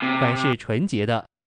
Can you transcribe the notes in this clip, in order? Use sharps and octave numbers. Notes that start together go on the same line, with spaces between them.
C3